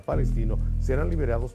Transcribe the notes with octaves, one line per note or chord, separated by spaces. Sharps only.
E1 E2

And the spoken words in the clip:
palestino serán liberados